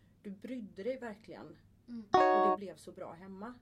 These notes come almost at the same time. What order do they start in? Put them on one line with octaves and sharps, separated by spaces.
F#4 D#4 C#5